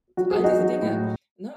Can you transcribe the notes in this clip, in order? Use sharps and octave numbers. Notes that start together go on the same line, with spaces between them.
F#3 F#4
G#4
F#3 D#4 F#4
F#3
A2